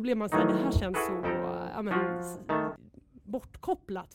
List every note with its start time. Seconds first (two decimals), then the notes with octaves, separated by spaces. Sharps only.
0.32 A2 D#3 E3 F#3 D#4
0.94 E4 F#4 G#4 A4 B4
1.23 F2 F3 A4 G5 A#5
1.91 F3 F4 F#4
2.49 D#3 A3 A5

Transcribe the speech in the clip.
blev man så här, det här känns så ja, men, bortkopplat